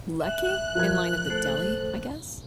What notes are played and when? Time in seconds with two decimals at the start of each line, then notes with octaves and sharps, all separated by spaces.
0.21 E5 G#5 F#6
0.75 F3 A#4 G#6
1.30 A3 A4 C5